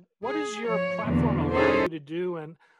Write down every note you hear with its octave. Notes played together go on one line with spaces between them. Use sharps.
G#4
F3 C#5
E2 B2 D3 A#3
C#4 D#4 E4 G#4 A4 C5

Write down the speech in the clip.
What does your platform allow you to do, and